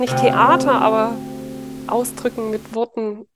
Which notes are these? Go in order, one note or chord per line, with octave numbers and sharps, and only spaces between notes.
D2 C3